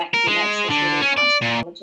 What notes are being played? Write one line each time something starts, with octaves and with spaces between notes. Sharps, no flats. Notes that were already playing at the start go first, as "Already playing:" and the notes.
A#4
G#3
D3
C#4
D5
A#2